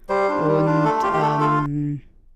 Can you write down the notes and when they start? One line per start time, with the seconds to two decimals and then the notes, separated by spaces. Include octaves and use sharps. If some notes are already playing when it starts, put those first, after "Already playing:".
0.09 G3 C5
0.28 D4 F4
0.47 G3
0.66 D4 F4
0.84 A3 A4
1.03 F4 G4
1.13 G4
1.21 A3 A4
1.40 F4 A4